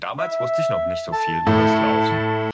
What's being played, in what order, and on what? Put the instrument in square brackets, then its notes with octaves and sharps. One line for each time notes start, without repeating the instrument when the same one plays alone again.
[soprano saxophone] E5
A5
[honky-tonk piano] A2 A3 [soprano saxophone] A5